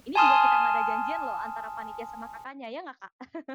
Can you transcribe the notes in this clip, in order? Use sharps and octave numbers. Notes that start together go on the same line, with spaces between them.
G#5 A5 C6 D#6 F6